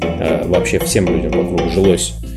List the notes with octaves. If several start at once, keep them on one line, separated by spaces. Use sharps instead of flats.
E2 E4
E2
E3 A#4
E3
F2
F2
E3 G4
E3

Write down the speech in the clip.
а, вообще всем людям вокруг жилось